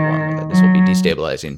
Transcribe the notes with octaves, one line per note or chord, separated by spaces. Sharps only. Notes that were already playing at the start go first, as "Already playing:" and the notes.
Already playing: D#3
F#3